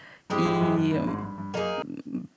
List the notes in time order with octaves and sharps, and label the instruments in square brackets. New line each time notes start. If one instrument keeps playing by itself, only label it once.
[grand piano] G2 [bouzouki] G#3 C4 E4 G4
[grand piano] G#1 G#2
F#2
F#2
G2
G#1 G#2
G2
G2
[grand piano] F#2 [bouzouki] A#3 D#4 G#4